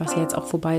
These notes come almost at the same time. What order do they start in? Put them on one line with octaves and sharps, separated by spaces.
F4 D4 C4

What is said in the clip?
was ja jetzt auch vorbei